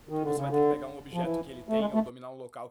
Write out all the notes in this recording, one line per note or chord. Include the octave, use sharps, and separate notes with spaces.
D#3
D3
C#3
D3
F3
E3
A3
G#3
A3